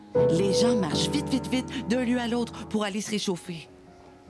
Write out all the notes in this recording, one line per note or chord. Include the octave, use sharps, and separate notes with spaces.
E1 E2 C3 E3 A3 B4
E2 D3 G3 B3